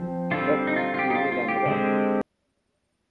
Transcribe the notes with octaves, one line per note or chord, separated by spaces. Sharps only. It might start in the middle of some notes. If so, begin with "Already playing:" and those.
Already playing: F3 C4
D3 G3 C4 F4
D#4
F4
F4
G4
D#4
F4
F4
G4
D3 G#3 C4